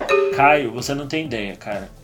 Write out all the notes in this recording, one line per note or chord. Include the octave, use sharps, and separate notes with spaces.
G4 G#4 C#5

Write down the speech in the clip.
Caio, você não tem ideia, cara.